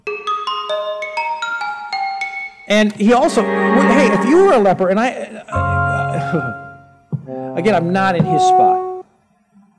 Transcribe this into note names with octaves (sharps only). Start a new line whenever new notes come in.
G#4
D#6
C6
D#5
C#7
A#5
F6
G#5
G5
C#7
G3 A3 C#4 G4 G#4 A#4
F#2 C#3 F5 C6 C#6 E6
C3
F#4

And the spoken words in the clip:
And he also, hey, if you were a leper, and I, again, I'm not in his spot.